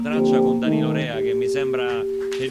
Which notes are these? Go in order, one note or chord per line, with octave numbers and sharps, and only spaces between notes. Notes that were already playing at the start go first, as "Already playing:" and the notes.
Already playing: A#3
D3 F3 A#3 C4 G4
D#3 A3 D#4
G4